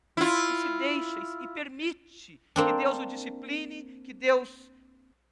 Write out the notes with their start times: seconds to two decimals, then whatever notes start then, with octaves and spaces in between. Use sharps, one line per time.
0.17 E4 F4
2.56 A#3 C4 D4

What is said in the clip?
e se deixa e permite que Deus o discipline, que Deus